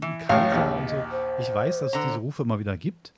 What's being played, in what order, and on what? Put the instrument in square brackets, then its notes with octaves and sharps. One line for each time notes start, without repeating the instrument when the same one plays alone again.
[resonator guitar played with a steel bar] E3
[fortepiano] A1 A2 [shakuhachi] C#5 [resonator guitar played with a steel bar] F5
[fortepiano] A#1 D#2
[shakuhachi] D#5
C5
[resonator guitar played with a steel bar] D3 A#5